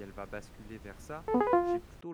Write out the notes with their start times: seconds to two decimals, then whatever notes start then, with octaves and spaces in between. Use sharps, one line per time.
1.28 A4
1.34 B3
1.41 G#4
1.47 B4
1.53 F4